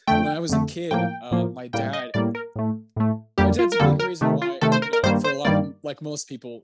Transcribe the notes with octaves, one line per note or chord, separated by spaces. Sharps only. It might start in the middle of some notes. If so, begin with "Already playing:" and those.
F2 D3 A3 G5
F2 D3 A3
A2 F3 A#3 G5
A2 F3 A#3
A2 G3 A#3 G5
D#5
A2 G3 A#3 D5
A#4
A2 A3
A2 A3
F2 D3 G3 A#3 G4
F4
A#4
F2 D3 G3 A#3 A4
A#4
C3 D#3 A3
F4
C3 D#3 A3 A4
C5
A#4
A#4
G2 D#3 G3 A#3 C5
C5
G2 D#3 G3 A#3 D5